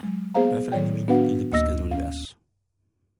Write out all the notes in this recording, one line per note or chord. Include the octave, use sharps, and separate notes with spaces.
F#3 G#3
A#3 B3 G#4 C5 F5 A#5
A2 D#3 F#3 C#5 D5 G5
B3 D4 F#4 B4 F5 F#5
D2 A#3 D#5 E6 A#6
C#4 F5